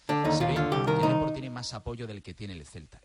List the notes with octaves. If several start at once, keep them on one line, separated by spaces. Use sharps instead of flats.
D3 D4
D#2 D#4
D#2 F4
D3 F4
C2 G4
D#3 A#4
C2 D#4